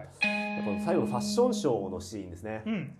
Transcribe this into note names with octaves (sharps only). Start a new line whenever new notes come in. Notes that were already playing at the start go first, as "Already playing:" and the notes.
G#3 G#5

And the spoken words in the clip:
やっぱ最後のファッションショーのシーンですね、うん。